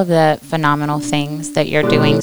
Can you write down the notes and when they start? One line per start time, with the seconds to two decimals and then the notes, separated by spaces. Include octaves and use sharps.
0.93 D4
1.83 B2 G#3 E4 G4 A4 C#5 D5 F#6